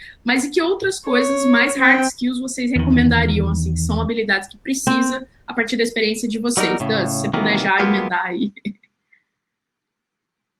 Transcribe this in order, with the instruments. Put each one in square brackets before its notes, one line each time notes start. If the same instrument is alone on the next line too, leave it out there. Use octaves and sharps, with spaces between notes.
[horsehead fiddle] C#5
C4 G5
[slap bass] E2 D#3
[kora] C4
[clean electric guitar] F#3 G3 D#4 F#4 A#4
A2 C#3
C3 D#3 E3 F#3 A#3 B3
F#3 G#3 A#3 B3 F4 G4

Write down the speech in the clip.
mas e que outras coisas mais hard skills vocês recomendariam, assim, que são habilidades que precisa a partir da experiência de vocês? Dan, se você puder já emendar aí.